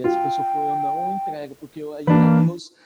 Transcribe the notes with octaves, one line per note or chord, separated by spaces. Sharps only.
F4 G5
E3 A#3 D4 B4